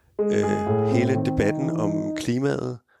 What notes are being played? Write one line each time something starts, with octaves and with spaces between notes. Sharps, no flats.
G#3
G#4
A2
C4
D#3
D#4
E3
D#4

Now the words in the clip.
øh, hele debatten om klimaet,